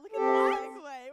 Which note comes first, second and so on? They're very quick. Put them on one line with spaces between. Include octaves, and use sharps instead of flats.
A4 G4 C4